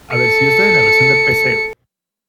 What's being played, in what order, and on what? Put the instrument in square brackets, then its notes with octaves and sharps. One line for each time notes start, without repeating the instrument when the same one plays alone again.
[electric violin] A4 C#7